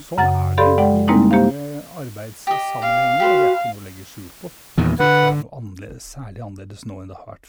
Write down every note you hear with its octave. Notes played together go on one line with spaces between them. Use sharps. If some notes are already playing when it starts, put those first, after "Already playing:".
F#2 C#3 F#5 A#5 A6
G4 A4 D5 F5 B5 C6
G#3 D5 F#5 G5
G3 G#3 A#3 C4 D#4 E4
A#3 G4 C5 F5
G4 D#5
F5
F#4 G4 B4 C5
E2 A#2 D#3
D3 B4 F#5